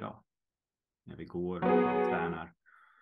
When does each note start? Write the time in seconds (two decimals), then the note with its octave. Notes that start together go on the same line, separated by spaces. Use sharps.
1.62 F#3
1.65 B3
1.69 G#4